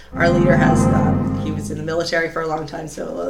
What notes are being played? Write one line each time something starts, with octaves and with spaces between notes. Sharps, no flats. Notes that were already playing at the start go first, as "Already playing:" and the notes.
F#1 G2 D#3 F3 G#3 C4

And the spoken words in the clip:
Our leader has um, he was in the military for a long time, so a